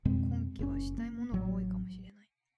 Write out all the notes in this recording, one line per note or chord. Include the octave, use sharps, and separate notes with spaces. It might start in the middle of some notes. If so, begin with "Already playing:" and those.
F2 B2 G#3 C4
F#1 B2 C#4
A#3
A1 F#3